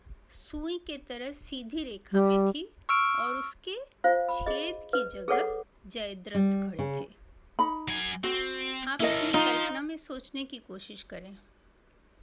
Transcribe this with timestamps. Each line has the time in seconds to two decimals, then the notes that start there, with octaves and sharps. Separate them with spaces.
2.12 G3
2.89 C#6 E6 F6 D7
4.04 F4 C5 F5
4.29 B5
4.46 G#4 D#5
4.93 B4
5.28 G#4 A4 B4 C#5 F#5 D6
6.35 G3
6.79 C#3
7.59 D#4 B5
7.88 F#3 G#5
8.24 C4 F#4
9.00 C#4 E4 A4 A#4 D#5
9.34 D#4 F4 C5 F5